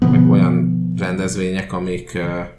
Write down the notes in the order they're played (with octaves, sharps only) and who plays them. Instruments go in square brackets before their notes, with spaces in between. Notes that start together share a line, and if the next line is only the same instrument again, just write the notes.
[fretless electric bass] B2 D3 F3 B3